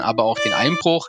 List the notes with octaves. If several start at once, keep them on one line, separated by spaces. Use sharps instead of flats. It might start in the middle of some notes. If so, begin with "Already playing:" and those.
Already playing: E4
D5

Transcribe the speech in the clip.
aber auch den Einbruch